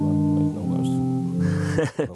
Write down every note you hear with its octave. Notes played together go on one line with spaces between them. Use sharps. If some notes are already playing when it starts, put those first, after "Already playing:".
Already playing: G2 D#3 G#3 D4
C3 F3 C4
G2 D3 F3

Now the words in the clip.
banco, mas não gosto. Não, não